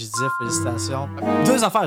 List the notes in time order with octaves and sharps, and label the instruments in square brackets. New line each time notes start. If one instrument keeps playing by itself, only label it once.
[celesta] C6 F6
[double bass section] G2 E3
[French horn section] G#3 D#4 [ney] A#3 [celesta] F#5